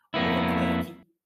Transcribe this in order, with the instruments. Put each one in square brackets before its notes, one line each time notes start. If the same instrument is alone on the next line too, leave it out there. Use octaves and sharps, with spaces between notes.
[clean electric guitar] F2 A#3 B3 E4